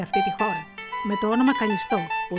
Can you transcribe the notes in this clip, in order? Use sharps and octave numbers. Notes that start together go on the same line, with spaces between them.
G5
A5
B5
B5
A5
B5
A5
G5
A5